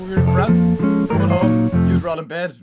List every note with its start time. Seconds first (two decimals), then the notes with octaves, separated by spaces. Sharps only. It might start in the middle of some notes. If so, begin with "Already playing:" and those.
0.17 F2 C3 A4
0.27 A4
0.38 G#4
0.48 F2 C#3 F3 A#3 A4
0.79 D3 F3 G#3 C#4
1.10 G2 E3 A3 A#4
1.20 B4
1.30 C5
1.41 A#2 F#3 A#3 D#4 C#5
1.72 F2 C3 F3 A3